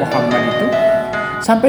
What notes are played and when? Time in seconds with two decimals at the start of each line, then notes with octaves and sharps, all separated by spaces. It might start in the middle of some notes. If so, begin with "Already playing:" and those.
Already playing: B2
0.11 D5
0.31 G#3 D#5
0.51 D#5
0.72 B2 E5
1.13 G#3